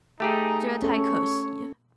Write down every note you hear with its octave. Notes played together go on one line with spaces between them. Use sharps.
A3 D#4 G4 G#4
C#4 A4 C#5